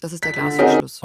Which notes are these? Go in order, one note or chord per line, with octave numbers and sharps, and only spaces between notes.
B6
D3
C4 C#4 D#4 F#4 G#4 A#4